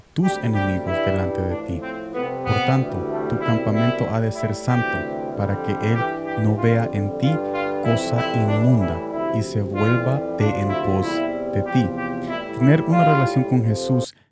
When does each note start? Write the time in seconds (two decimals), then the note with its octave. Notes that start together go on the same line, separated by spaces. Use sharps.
0.24 D2 C3 G3 G4
0.55 G4
0.87 G2 E3 G3 E4
1.50 A2 F3 D4
1.83 C4
2.14 F2 C3 G3 B3
2.46 B3
2.78 D2 C3 E3 G3
3.09 A3
3.40 C2 B2 G3 E4
3.73 E4
4.05 A2 G3
4.36 E4
4.68 D2 C3 E3 G3 G4
5.31 F2 D3 G3
5.95 G2 E3 G3 G4
6.26 G4
6.58 F2 D3 G3 F4
7.21 G2 D3 G3 F4
7.53 F4
7.85 F2 C3 E3 G3 E4
8.17 E4
8.48 A2 E3 G3 D4
8.81 E4
9.12 D2 C3 F3 E4
9.75 F2 E3 G3 F4
10.39 D2 C3 F3 D4
10.70 E4
11.02 E2 C3 G3 E4
11.66 E2 C3 F3 G4
11.98 G4
12.29 A2 E3 G3 E4
12.60 E4
12.92 A2 G3 F4
13.55 F2 C3 F3